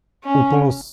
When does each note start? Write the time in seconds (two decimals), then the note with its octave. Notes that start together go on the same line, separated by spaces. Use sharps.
0.24 C#4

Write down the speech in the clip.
úplnú,